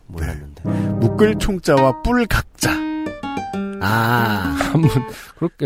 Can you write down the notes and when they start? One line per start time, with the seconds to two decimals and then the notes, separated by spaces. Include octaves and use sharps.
0.64 B1 G#2 C#3 E3 G3 D#4
1.77 D#4
2.63 D#4
3.06 D5
3.23 C#4
3.37 G5
3.53 G3
3.89 C#3
4.18 G#3
4.44 C#4
4.83 A3